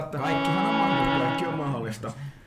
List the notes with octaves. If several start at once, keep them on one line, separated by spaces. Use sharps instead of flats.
E3 C#4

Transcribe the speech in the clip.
että Kaikkihan on mahdollista. kaikki on mahdollista.